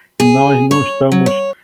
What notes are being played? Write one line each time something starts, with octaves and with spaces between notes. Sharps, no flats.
G#4
C#5
F#3
C#5